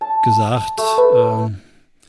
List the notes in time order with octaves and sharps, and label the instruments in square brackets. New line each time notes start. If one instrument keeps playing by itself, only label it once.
[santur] A5
A3
[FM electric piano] B4